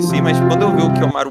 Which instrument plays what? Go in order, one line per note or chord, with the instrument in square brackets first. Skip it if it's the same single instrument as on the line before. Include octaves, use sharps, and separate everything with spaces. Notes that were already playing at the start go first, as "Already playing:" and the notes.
Already playing: [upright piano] F3
[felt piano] C3
C4
F4
G3
C3
C4